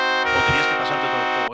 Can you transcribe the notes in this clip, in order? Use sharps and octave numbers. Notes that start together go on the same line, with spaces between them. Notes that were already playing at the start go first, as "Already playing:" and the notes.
Already playing: C4 D#4 F#4 C5
A#4